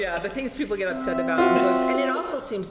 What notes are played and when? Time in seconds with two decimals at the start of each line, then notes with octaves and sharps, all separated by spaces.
0.89 C4 E5
1.38 F4 F#4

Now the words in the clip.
yeah, the things people get upset about in books, and it also seems